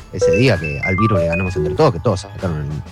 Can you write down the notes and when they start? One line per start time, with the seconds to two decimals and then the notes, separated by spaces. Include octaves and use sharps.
0.21 B4
0.33 E7
0.48 G#6
0.64 E7
0.83 C7
0.98 D6
1.14 D5
1.33 D#7
1.56 F#4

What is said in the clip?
Ese día que al virus le ganamos entre todos, que todos sacaron el...